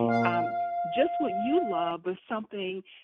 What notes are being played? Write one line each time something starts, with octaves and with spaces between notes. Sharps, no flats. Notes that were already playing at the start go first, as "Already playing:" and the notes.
Already playing: A#2
F5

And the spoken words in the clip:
um just what you love but something